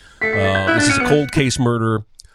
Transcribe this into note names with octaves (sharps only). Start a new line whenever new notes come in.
A3 B6
B6
A6
G6
E4 F#6
D4 A6
C#4 C#7
B3 C#7